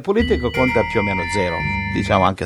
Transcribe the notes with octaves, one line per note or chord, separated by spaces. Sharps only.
D2 B3 B6 F#7
D#1 A#4 C7 D7
A#5
A6 C7
D2 G2 D7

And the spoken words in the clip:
politica conta più o meno zero, diciamo anche